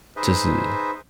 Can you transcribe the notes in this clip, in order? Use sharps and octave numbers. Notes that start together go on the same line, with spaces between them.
D#4 G#4 B4 C5 D#5 E5